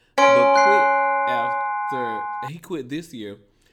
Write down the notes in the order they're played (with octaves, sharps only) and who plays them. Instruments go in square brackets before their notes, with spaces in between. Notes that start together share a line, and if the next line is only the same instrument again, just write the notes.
[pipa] C#4 [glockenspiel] G#5 C6 D7
[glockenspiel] C6 F#6 C7